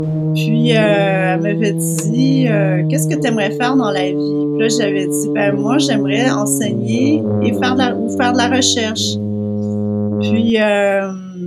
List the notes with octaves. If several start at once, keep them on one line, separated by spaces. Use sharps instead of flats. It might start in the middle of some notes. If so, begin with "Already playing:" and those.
Already playing: D#3
E3
D#3
D3
C#3
A#2
A2
G#2
G2
G2
G#2
G#2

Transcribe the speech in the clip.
Puis, euh, elle m'avait dit, euh, qu'est-ce que tu aimerais faire dans la vie? Puis là, j'avais dit, ben moi, j'aimerais enseigner et faire de la, ou faire de la recherche. Puis, euh,